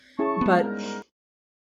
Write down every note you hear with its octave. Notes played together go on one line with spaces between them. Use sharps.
C#4 E4 G#4 A5 C#6
G#3 B3
G#2 G3 A#4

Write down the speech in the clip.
But